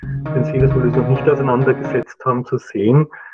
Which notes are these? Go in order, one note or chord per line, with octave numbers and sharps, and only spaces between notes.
C#3
D#3
C#3
D#3
A2
B2
C#3
B2
C#3
D#3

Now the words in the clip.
den Sinnesmodellen noch nicht auseinandergesetzt haben, zu sehen,